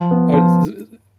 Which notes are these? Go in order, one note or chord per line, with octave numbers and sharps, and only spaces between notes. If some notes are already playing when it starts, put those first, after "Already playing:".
Already playing: F3
B3
F3